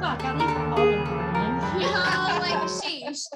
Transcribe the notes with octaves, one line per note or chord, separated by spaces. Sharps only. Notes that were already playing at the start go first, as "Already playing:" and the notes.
Already playing: D#2
D#2
A4
D3
A#4
A4
D#2
A#3 G#4
C#3
A4
F3
A#4
F3
G2 B4
G2 C#5
D3 C5
G#3 B4
F#3 C5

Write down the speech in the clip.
fuck, at least Olive Garden. You know, like sheesh.